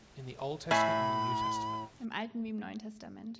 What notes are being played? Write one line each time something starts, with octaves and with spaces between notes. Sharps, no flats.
A2 E5 G#5 B5